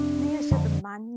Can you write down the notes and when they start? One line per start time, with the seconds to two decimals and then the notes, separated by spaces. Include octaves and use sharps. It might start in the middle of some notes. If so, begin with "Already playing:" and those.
Already playing: F2 C3 D4
0.51 F2 D3